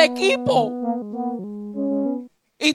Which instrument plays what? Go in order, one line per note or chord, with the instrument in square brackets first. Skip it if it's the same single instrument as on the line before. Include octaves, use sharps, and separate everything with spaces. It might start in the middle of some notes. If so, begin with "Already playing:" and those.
Already playing: [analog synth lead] B3
[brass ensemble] D#3
A#3
[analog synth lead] G#3
[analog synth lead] A#3 [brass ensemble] B3
[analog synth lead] F#3
G#3
[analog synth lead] G#3 [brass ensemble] C#4
[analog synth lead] G#3
B3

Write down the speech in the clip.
equipo y